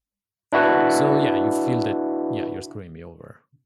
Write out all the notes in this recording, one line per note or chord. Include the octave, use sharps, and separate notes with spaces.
D4 E4 F#4 B4